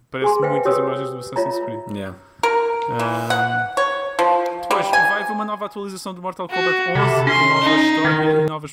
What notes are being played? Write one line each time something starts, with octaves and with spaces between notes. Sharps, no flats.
G#4 G#5 C6
B4 C5 E5 F5 G5
F#4 G4 C#5 D#6 E6
F4 C#5 E5 A#5
A#4
E3
F#5
C#5
F3
G3
G#5
F#4
C3 A4 B5
C#4 C6
D#4
D#3